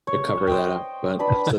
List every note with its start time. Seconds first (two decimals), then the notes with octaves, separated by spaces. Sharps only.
0.07 C#5
0.47 C5 D#5 G5
1.19 D4 B4 B5